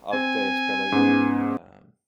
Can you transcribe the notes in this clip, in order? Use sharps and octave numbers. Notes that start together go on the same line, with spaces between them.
C4 G#5
G#2 B3 C#4